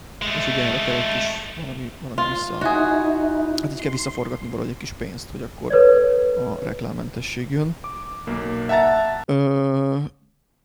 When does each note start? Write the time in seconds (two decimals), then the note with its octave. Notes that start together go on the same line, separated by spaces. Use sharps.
0.22 G#3 A3
2.18 F4
2.61 D#4 E4 F#4 G#4
3.80 C6
5.70 A4 B4 C#5 D5
7.84 D6
8.27 B1 A#3
8.69 E5 F#5 A5 A#5 A6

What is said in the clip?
És ugye erre kell egy kis valami, valami vissza, hát így kell visszaforgatni valahogy egy kis pénzt, hogy akkor a reklámmentesség jön. Ö,